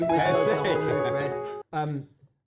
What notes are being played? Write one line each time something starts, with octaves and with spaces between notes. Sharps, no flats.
E5
G#5
F#5
C#5
G#4
B4
C#5
B4
G#4
B4
C#5
G#4
G#4
F#4
G#4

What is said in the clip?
Could, we could open a whole new thread. Um,